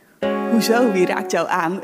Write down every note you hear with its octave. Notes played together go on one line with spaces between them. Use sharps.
G#3 C#4 F#4 C#5